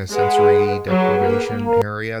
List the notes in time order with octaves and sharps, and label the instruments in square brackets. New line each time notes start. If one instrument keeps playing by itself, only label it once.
[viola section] G#3 [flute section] G#4 B4 F#5
[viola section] F#3 [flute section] G#4 B4 F#5
[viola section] A#3
[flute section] A#4 F5 A#5